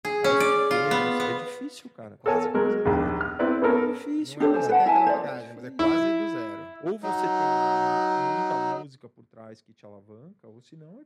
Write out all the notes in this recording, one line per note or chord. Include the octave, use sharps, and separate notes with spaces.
G#4
C#4
D5
F4
B3
B3
A4 A#4 C#5 G#5 A5
F#3 G#3 A#4
A#1 D#2
F6
C4 E4 B4 D5
B3 C#4 A4 A#4
D4 G4 A4 C#5
C5 G#5
B4 F#5 A5
E4 E5 G#5 A5
C5 D5
E4
F#3 D#4